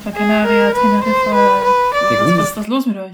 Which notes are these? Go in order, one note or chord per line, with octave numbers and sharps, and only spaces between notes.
G#4
A#4
B4
C5
B4
B4
D5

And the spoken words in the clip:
Gran Canaria, Teneriffa. Der was, Grund was, ist- was ist los mit euch?